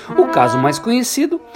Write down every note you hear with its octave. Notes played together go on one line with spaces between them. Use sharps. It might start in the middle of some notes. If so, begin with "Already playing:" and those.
A#3
E4
C4
E4